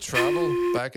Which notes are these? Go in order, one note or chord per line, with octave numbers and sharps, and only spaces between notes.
F4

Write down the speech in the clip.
travel back